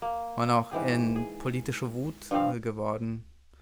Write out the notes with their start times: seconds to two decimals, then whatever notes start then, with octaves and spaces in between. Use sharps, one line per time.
0.02 A#3
0.71 G#2 E3 G4 G#4
1.16 G#4
2.31 G2 F3 C4 F5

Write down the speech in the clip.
Und auch in politische Wut äh, geworden.